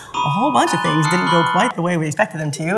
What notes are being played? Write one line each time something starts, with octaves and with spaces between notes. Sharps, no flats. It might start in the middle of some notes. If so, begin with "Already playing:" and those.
A#5 B5 C#6 D#6 D#7
G#5 A#5 C6 F#6 A6 G7
C6 D6 A6 F#7
A5 D#6 F6 F#6 C7 C#7
B5 C#6 F6 F#6 F#7 G7